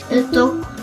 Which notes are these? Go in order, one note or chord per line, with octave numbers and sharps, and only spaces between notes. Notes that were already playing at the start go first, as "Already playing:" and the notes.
C4
E4